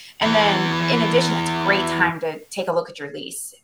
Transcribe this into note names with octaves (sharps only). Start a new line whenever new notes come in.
E2 E3